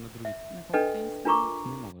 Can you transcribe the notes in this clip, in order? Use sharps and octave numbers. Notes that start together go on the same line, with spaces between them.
E5
D4 A4 B4 D#5 G5
D4 F4 A#4 A#5 C#6 D6